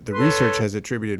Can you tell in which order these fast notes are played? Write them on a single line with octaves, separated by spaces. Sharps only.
B4 C6 A4 C#5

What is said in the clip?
the research has attributed